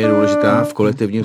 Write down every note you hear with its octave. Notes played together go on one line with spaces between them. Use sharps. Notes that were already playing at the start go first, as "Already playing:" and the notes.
D4